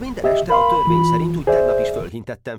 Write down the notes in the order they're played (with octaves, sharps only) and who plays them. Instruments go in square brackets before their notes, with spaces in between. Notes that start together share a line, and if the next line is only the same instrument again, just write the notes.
[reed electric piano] G4 D#5 E5
[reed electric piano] A#4 F5 C6 [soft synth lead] B5
[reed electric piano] E3 F4
[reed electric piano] G#4 D5 E5 [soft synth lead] C5